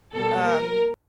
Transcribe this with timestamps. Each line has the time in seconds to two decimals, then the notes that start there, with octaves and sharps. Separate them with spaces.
0.15 B2 G3 A#3 A4
0.47 A#4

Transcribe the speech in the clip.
um,